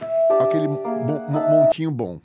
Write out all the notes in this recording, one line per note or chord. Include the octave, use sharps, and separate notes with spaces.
E5
D4 G4 A5
A#3 G#4
F#5
D#4 E5 F#5 A5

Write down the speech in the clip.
aquele bom- mo- montinho bom.